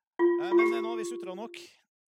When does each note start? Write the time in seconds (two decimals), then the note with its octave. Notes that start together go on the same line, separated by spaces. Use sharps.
0.19 F4
0.52 F4
0.59 G4